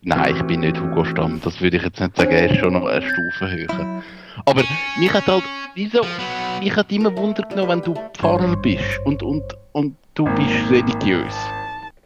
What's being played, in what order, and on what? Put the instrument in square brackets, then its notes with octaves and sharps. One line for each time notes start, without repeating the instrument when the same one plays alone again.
[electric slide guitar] E3 A3 C4 C#4 F#4 G4
[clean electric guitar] C4 C#5 G#5 [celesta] D4 C5
[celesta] G6 A6
[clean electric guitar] F#3 E4
[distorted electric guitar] C#4
F3
F#3 B3
[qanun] A#4
A3
G3
B4
G5
A3
[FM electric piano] G#1 G2 C5 C#5
[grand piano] G#1 [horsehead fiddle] A#3
[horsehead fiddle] A5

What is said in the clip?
Nein, ich bin nicht Hugo Stamm. Das würde ich jetzt nicht sagen. Er ist schon noch eine Stufe höher. Aber mich hat halt, wieso, mich hat immer Wunder genommen, wenn du Pfarrer bist und, und, und du bist religiös.